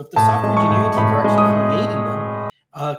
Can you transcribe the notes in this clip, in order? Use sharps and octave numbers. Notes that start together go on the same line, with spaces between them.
A2 A5
G#3
C#6
A2
A2 B5
G#3
D#6